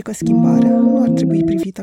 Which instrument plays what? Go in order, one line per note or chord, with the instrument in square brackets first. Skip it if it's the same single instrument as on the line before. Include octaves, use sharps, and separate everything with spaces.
[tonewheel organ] E3 [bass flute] A#3
[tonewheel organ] C4
C4
C4
E3
E4